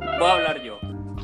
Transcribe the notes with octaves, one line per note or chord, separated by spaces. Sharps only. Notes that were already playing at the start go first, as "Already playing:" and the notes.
F5
E5
F5
D5
D#5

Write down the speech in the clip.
voy a hablar yo.